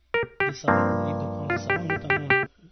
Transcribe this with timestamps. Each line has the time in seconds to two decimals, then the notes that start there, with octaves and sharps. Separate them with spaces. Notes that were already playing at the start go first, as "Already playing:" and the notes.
0.14 A#4
0.40 G4
0.68 G2 F3 A#3 C4
1.50 F4
1.70 G4
1.90 G4
2.10 G4
2.30 G4